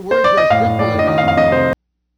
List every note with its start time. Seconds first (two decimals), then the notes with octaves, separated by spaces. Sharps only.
0.11 C5
0.24 D5
0.37 D#5
0.50 A2 F5
0.65 A2
0.79 A2 D5
0.94 A2 D#5
1.08 D#3 D#5
1.18 F5
1.23 F2
1.28 F5
1.37 F2 D#5
1.52 C3 C5